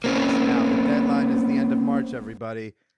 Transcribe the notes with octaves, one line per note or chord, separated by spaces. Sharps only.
A#3 C4 C#4